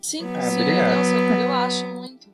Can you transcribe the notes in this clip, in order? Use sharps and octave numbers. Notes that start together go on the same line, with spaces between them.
F#3 B3